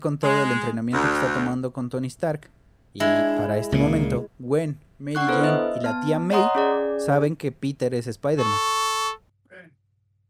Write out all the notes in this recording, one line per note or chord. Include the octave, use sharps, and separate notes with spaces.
G#3
D2
G#3 D4 E4 E5
C#2 A#2 A#3
D4 F#5 C#6 F#6
B3 E4 A4 B4 C5
D#5 E5
B3 A5
C#5 D#5 F#5 A#5 C6 D#6
C#4 G#4 D5
A4 C#6